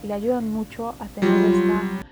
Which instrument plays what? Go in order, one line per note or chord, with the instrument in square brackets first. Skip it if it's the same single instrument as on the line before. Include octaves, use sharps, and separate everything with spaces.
[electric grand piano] F#3 G3 [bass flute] F4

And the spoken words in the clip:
Le ayudan mucho a tener esta